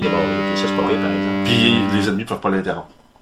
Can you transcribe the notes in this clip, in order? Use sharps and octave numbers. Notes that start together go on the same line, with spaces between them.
G3 D4